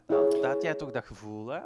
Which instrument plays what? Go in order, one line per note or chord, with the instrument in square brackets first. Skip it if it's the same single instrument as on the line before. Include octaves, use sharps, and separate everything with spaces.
[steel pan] E4 G#4 C#5